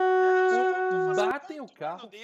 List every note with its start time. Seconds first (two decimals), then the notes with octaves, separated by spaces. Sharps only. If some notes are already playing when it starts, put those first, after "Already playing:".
Already playing: F#4
0.73 F#4